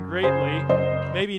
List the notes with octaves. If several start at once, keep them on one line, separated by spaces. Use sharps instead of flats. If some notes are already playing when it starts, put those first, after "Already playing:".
Already playing: F#2
C#3 G#4 C5
F#2 C5 D#5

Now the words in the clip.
greatly, maybe